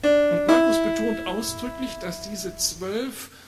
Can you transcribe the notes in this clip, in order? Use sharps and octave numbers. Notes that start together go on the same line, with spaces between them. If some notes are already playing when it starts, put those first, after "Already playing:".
D4
E4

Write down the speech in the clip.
Und Markus betont ausdrücklich, dass diese zwölf